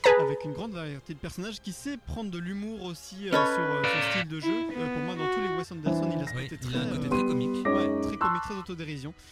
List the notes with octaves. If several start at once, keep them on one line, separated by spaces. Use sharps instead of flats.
G#4 B4 A5 A#5
C#4 A4 B4 C#5 D#5 B5 C#6
D5 F5
E4
B3
F#4
E3 D4 C5
A#6
D#1 B3
G3 B3 C6 D#7
F#2 G#3 D#4 C#5 D6 A#6
A5 C6 C#6 E6 F#6